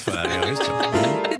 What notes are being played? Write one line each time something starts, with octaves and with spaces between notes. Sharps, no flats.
C#4 F4 G#4
D5 G#5 A#5
G3 A3 E4 F4 A4 A#4